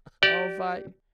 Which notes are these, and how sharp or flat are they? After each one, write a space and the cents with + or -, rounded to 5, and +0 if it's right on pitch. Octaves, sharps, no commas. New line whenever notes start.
G4 -30 D5 +0